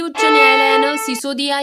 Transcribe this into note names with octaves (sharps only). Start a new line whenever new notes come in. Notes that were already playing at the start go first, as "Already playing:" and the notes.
A4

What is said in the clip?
उच्च न्यायालयानं सिसोदिया